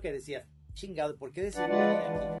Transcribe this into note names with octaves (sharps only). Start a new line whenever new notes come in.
D4 B4 D5 F#5
G#3 F4 B4 D5 F#5
E3 D4
E3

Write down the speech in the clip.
que decías, chingado, ¿por qué decidí venir aquí?